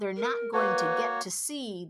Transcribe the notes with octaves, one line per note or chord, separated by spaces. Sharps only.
A#4
A#3 F#4 B4 C#5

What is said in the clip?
they're not going to get to see